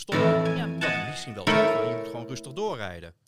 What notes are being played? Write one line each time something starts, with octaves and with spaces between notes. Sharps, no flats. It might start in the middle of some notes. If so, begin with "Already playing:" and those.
F2 A2 E3 E4
G#5
D#5 F#5 G#5 A5
A3 E4 A#4 C#5 G5 G#5